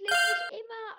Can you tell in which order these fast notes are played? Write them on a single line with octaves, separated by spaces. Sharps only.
G6 F5 F6